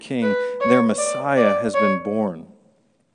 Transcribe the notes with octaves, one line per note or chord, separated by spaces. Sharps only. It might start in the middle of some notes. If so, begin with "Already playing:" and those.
B4
C#5
D5
D5
C#5